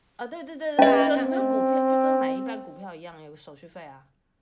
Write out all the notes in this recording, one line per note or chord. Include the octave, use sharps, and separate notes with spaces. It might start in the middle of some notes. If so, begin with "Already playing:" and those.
C#4 B4 D#5
C4